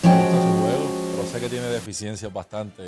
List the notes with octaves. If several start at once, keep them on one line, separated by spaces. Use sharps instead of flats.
F3 G#3 C#4 F#4 G5